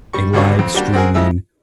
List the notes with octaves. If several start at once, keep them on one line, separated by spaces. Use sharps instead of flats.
G3 C#6
C#2 B2 D3 G3 C#5
F2 C4
G3 A#3 D4 F#4 G4
C4 F#4 G#4 A#4
F2 F3 G#3 E4 E6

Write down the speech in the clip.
a live streaming